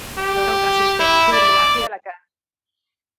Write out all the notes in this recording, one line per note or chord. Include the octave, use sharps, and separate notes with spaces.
G4
E4
D5